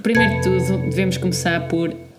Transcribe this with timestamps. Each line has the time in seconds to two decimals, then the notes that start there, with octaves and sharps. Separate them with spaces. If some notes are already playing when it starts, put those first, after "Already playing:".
0.15 F2 C3 A4 B4 A5 G#6 C#7